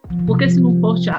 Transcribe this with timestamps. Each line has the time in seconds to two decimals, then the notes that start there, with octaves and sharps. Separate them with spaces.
0.10 F3
0.19 D#3
0.28 C3
0.37 G3
0.45 F3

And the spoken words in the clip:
Porque se não for.